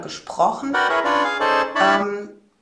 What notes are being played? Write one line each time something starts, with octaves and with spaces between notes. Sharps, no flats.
F#4 A#4 B4 D5 F#5 G5
E4 G#4 A#4 B4 C#5
C#4 D4 F4 B4 C#5 D5
G#4 F5
C#4 D#4 G#4 A4 C5 D5
D4 E4 C#5 A5 B5